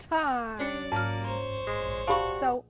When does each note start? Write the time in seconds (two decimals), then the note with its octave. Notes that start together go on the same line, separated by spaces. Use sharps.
0.59 C#4 D4 D5 C#7
0.92 G#2 A#3 F6
1.25 C5 C#5 A#5
1.67 G#3
2.07 F#4 G4 D5 F5 A5 B5 C#6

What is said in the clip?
time. So